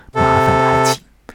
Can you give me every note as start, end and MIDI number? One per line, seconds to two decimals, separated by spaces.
0.15 0.92 48
0.15 0.92 69